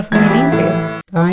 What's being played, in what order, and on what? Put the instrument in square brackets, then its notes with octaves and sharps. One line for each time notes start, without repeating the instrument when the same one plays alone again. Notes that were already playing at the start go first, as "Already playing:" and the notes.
[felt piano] A#1 G#6 [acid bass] E3
[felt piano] G4
A2